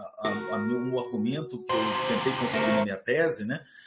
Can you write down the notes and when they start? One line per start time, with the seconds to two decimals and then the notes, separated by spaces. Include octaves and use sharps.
0.25 F#4 A#4
1.69 D#2 C3 C5
2.53 A3 A#4 C5 C#6